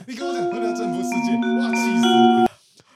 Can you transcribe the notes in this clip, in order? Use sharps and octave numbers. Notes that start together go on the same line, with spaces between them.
F4 F5
B3
B3
A#3
F#4
A#3
F4 F#5